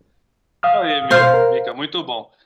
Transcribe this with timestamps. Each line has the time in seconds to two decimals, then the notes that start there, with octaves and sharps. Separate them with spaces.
0.63 F5 D#6 F6
1.11 B2 C5 F5
1.34 A#4